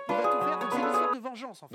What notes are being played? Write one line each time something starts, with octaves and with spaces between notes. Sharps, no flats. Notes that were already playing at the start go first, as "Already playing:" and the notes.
Already playing: C#5
D4 F4 B4
G#4
F#3
C#5
B3 D4 F4 B4
A4
G#4